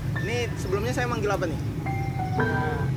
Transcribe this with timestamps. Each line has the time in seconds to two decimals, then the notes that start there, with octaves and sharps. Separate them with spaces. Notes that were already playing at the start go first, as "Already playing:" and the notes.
0.16 A6
1.86 G5 C7
2.19 F#5
2.37 E2 A4 A#4 B5 G6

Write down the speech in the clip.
ini sebelumnya saya manggil apa nih? Nah,